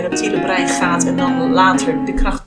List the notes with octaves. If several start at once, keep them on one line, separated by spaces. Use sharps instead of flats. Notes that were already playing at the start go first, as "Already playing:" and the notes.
Already playing: A#2 F#3 A#3
D#4 F#4
D#4
C#4 F4
C#4 F4
C3 F3 A#3 C4 D#4
C#4
C4
C#3 A3 C4 C#4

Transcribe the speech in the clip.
reptiele brein gaat. En dan later de kracht